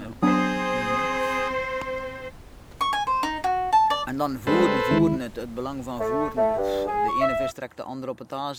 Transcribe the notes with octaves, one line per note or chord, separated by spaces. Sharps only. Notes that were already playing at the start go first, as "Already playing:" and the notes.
F#3 B3 C4 D4 G#4 C5 D#6
C#6
G#5
C5
D#4
F#4
A5
D5
G3 G#3 C#4 A4 B4 C5
D2 D#3 G#3 E4
A3
A3
G2
G#4
C#6
E5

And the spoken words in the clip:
ja. Mhm. En dan voeren, voeren, het, het belang van voeren. De ene vis trekt de andere op het aas.